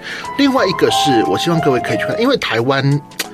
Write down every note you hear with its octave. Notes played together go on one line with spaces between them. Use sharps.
B5
C6
C6
G5
F5
D#5